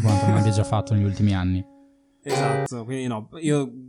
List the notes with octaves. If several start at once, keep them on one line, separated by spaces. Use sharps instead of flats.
C#4
C#3 G4 A#4 B4